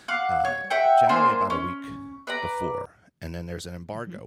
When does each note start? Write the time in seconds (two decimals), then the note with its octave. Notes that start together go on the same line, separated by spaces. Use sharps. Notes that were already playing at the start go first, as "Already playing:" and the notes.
0.08 F5 F#5 D6 F6
0.45 C#5
0.70 E5 F#5 G5
1.09 A#3 D4 C5 G#5
1.50 C#4
2.27 B4 D5 A#5